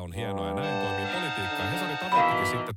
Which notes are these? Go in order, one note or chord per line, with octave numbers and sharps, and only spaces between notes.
G2
C5 F#5 A5
D#4 F5
D3
B2 D#3 E3 F5 B5